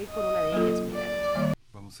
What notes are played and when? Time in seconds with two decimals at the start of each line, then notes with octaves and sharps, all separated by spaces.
0.11 D#5
0.52 F#3 A#3 C#4 F4 A4
0.95 D5
1.35 D#3 G3 A#3